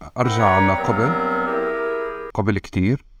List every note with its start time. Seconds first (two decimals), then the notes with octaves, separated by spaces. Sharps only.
0.23 C4 D#4 A#4 E5 F#5 B5
0.38 A#4 B4 C#5 D5 G5 A#5
0.76 G2 F#3 B3 C4 A#4
1.46 E4 G4 G#4 A#4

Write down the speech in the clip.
أرجع لقبل. قبل كتير.